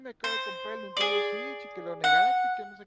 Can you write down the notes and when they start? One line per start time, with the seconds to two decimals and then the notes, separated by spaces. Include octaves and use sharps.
0.24 C5
0.97 G#4 D5
2.04 F#5